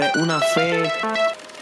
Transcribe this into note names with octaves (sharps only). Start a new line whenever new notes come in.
G5
F#6
E6
E5
F5
A4
E5
A3
E5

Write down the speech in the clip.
es una fe